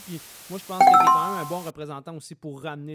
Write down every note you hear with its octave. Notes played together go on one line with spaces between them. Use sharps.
G5
F#5
E6
A5
C6